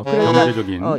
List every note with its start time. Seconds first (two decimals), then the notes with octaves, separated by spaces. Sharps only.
0.06 C#3
0.18 E3
0.33 E3